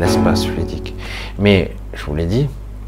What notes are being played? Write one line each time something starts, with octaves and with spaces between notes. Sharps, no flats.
F#2 A2 F#3